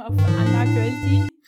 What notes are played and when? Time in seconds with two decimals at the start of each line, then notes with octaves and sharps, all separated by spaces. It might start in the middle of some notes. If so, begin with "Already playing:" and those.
0.09 G2
0.18 D#3
0.28 A2 F3
0.46 D4
0.65 D4
1.03 G2